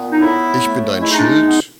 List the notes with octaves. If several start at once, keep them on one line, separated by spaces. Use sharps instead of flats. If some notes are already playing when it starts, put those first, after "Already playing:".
Already playing: A#2 B3
D#4
A2 E4
A3
G#3 E4
D#4
D4
D#4
B3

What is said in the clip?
Ich bin dein Schild